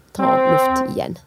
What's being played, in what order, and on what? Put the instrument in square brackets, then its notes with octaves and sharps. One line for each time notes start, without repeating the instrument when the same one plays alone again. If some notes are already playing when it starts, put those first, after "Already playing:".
[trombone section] C4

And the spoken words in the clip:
tar luft igen.